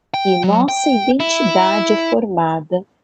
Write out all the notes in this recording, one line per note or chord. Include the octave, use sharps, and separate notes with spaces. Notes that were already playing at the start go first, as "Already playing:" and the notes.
G5
F#3
G5
E4